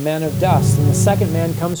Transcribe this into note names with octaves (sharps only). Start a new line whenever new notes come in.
G#1 D#2 A2 C#3 F#3